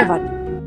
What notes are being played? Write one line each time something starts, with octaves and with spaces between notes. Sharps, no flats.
F#4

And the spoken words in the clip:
Der war